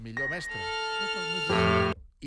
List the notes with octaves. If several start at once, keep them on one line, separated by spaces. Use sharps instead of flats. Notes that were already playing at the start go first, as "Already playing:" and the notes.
A#6
A4 F6
F2 A2 G4